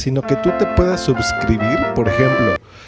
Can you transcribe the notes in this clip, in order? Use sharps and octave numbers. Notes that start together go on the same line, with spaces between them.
A3 E5
C4 F4 C5
A3
C4 F4 C5
A2 F5
G3 A#3 F4 A#4
A2 E5
G3 A#3 F4 A#4
A#2 D5
G3 C4 E4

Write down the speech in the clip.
sino que tú te puedas suscribir, por ejemplo,